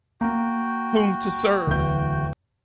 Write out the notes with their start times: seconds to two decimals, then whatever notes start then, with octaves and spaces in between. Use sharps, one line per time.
0.21 A#3 F#4 G5
1.67 D1 E2 G6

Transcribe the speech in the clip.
whom to serve.